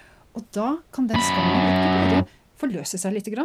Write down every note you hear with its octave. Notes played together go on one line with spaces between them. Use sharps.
F#2 B5